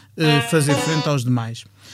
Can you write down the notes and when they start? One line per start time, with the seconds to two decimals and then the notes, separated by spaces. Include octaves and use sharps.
0.24 A#3
0.69 C#4
0.77 B3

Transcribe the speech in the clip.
eh, fazer frente aos demais.